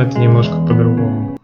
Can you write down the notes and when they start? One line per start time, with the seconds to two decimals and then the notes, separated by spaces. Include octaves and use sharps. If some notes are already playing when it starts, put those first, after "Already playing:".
Already playing: C#3
0.16 G#3
0.43 E2
0.70 B3
0.97 C#3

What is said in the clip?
это немножко по-другому.